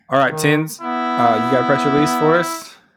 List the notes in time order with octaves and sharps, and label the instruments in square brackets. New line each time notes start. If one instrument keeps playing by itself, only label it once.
[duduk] D#3
[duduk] B3 [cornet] E4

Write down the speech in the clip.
All right, Tins, uh, you got a press release for us?